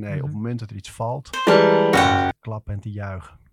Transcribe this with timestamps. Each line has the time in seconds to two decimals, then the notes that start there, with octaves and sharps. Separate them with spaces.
1.33 C5
1.47 E3 G3 G#3 A#4 A5
1.93 F#1 F#4 G4 F#5